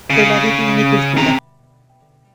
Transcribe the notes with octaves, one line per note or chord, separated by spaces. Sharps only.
C#3
C4 A#5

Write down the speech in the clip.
de la vitivinicultura?